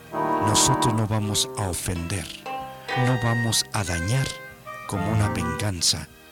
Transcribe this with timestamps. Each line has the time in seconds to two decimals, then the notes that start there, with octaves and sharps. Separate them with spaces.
0.12 A#2 D#3 G3 A3 D#4 E4
1.18 C3
1.96 E4
2.46 C4
2.88 B3 G4 B4 A#5
3.87 C5
4.66 D#5 D6
4.95 E2 G#2 A4 D#5 F5
5.21 A#2 C4 D#4 G4
5.39 G4 B4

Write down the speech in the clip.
nosotros no vamos a ofender, no vamos a dañar como una venganza